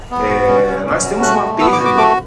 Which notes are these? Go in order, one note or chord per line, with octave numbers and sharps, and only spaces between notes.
B3
F#4
C#4
C#4
C#4
F#4
A3 F#6
A3
B3 E6
D6
F#4
D6
A3 D6